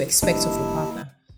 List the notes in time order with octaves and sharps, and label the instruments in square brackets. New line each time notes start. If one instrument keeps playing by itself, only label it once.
[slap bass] F1 G3 D4 [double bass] A#3 E4 [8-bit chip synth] G4 A5 [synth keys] D#5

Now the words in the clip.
expect of your partner.